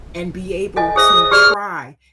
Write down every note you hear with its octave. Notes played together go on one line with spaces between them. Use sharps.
A4 D#5 G#5
G#4 C5 E5 D#6
G4 G#4 D5 F6